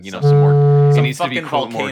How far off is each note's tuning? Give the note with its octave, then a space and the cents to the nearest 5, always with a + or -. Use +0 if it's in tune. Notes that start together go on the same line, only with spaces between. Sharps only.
D3 -40